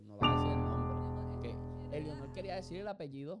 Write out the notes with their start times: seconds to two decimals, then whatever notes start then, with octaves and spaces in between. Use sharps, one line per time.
0.21 E1 D4 D6 F7